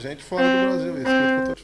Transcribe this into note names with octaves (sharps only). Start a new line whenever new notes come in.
C4
C4